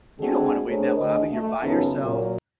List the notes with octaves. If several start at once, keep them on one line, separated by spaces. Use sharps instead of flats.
G#3 C4 D4 F#4 G#4 A4
A3 D4 G#4 A#4 C5 C#5
D2 G#4 D#5
A3
F#2 C#3 B3 D#4 F4 A4
A#2 F#3 A#3